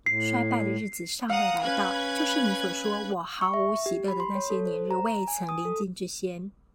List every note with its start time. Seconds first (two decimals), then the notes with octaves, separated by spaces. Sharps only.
0.06 A2 C7
1.30 F5 F#5 A#5 D#6
1.63 C#4 B4 B5 F#6 G#6
3.41 C#6
3.54 E5
3.86 G4
4.08 B5
4.20 C6
4.35 C#5
4.50 A4
4.66 C5
4.91 A#5
5.28 G#5
5.49 D#6
5.65 A4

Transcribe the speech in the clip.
衰败的日子尚未来到，就是你所说我毫无喜乐的那些年日未曾临近之先，